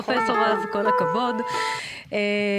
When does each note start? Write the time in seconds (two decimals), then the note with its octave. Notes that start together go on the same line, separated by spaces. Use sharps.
0.17 A4
0.34 G#4
0.51 A4
0.85 B4
1.54 A4